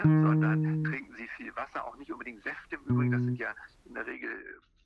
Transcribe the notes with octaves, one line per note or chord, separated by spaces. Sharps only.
D#3
B2